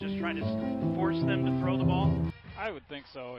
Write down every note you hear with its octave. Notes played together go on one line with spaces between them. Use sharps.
G3
E4
A2
C4
E3
E4
C3
C4
C3
E2
E2